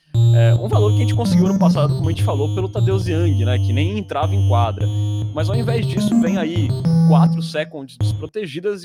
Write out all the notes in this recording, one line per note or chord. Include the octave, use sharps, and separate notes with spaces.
A#2
G#2
G3
F3
G3
F3
C#3
C3
G2
G#2
A#2
G#2
G2
G2
G#2
G#2
C3
C3
C3
G#3
A#3
G3
G#2
C3
E3
G#2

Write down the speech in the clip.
É, um valor que a gente conseguiu ano passado, como a gente falou, pelo Tadeu Young, né? Que nem entrava em quadra. Mas ao invés disso, vem aí quatro seconds desprotegidas